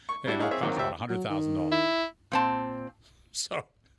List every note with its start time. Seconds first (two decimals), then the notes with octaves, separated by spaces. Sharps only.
0.09 C#6
0.27 G3 D4 E4 F#4
0.39 D#4 E4 G#4 C#5 F5 F#5
0.51 C4 G#4 C#5 E5
0.63 D#3 F#3 A#3 C4
0.76 C#2 G4 C5 E5
1.09 F#3
1.29 D#3
1.71 E4
2.32 A#2 C4 A5